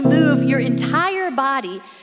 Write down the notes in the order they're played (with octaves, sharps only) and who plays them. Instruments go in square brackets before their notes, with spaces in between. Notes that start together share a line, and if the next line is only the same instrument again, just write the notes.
[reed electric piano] C3 E3 A#3 C4 E4